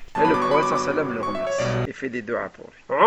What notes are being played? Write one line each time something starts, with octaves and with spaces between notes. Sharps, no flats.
G1 G2 F#3 B3 A5
B5
D6
C#6
B5
D6
D6
C#6
E5
C#5
B1 B2 G3 D5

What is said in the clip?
Et le prophète sallallahu alayhi wa sallam le remercie et fait des doigts pour lui.